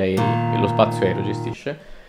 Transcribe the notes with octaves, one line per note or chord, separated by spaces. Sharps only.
A#2 D#3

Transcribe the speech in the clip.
aerei, lo spazio aereo gestisce,